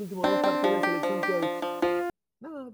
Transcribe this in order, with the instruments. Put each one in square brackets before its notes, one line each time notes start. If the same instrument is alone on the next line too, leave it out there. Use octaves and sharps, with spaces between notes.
[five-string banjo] C4 [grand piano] D4
[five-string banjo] C4
F3
G4
F3
G4
F3
F3
[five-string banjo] F3 [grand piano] F4